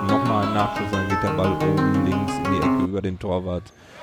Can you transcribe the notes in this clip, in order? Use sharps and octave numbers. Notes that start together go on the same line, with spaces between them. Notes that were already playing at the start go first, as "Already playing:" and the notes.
Already playing: F#3 G#3
C#4
F#3
E4
G#3
D#4
C5
A4
D#3
G#3
D#3
C4
C#3
G#3
G#4
C#4
C3